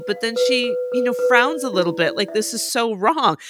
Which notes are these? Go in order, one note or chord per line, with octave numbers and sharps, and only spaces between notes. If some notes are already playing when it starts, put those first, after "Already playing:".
Already playing: B4
F5
B4
B4
B4
B4
D5
E4
D5
E5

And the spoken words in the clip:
But then she you know frowns a little bit like this is so wrong.